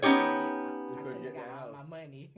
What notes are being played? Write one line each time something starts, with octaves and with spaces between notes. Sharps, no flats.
B3 C#4 D#4 G4 C#5